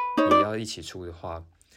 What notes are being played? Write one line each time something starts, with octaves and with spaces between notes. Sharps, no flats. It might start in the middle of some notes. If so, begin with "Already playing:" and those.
Already playing: B4
D#4 C#5
D5